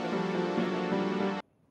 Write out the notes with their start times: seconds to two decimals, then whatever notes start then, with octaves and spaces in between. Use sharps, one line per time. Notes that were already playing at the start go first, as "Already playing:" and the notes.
Already playing: F3 A#3 D4 F#4 A4
0.12 G3
0.35 F3
0.57 F#3
0.92 G3
1.20 G3